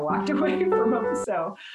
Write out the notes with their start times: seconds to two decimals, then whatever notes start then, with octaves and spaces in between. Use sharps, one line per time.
0.10 G3
0.41 F#4
0.72 A4
1.04 B4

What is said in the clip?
walked away from them. So